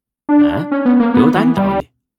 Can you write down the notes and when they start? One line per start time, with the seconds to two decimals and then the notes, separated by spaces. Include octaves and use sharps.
0.29 D4
0.71 C#4
0.85 B3
1.00 A#3
1.14 B3
1.36 E3
1.57 G3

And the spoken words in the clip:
哎，刘丹找你，